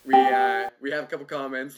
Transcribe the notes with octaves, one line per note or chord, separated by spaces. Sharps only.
G4